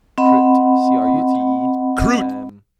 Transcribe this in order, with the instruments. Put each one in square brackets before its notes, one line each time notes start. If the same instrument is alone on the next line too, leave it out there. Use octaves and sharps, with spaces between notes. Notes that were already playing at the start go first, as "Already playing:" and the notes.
[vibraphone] C4 D#5 F#5 B5